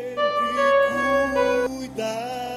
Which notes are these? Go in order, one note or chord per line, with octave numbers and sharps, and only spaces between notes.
D5
C#5
C#5
B4